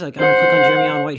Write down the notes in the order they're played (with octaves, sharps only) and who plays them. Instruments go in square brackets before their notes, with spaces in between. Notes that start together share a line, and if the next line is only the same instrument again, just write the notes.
[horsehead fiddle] C5 F#5